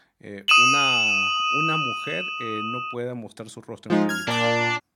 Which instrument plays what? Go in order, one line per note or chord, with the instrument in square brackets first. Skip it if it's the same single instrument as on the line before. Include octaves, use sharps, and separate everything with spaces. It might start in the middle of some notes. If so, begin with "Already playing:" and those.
[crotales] D#6 D#7 E7 F#7
[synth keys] F3 G#3 D#4
F6 G#6
[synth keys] A#2 D5 [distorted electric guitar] D4